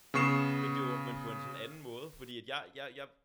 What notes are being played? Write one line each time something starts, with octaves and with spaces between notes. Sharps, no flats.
C#3 B3 C#6 C7 E7